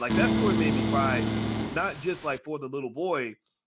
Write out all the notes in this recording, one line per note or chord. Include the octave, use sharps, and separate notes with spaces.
D1 C2 A2